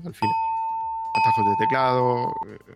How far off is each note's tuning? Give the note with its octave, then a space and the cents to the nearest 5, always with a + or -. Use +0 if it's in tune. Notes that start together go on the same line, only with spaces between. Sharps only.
A5 +35
A5 +25